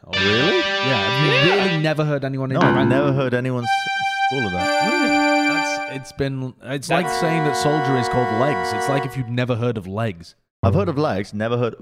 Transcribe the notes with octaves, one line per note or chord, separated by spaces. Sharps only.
G3 D5
C#2
G5
D4 G5 D7
A#3 F#4 B5
G2